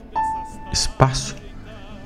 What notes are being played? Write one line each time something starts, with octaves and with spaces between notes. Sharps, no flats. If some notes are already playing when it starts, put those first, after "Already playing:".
A5